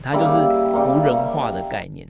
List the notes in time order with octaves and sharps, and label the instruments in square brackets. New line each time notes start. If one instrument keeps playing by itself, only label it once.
[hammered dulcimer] C#3 G3 A#3 E4 G4
C#3 G3 A#3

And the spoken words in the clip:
它就是无人化的概念。